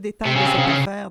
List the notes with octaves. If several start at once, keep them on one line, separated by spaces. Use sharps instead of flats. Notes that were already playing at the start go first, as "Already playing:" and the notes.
C3
C#3
C3
C#3
C#3